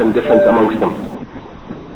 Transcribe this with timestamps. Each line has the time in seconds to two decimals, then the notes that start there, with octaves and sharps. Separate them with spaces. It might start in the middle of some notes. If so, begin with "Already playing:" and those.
0.15 A4
0.25 D5
0.34 G4
0.43 E4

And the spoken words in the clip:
and difference amongst them.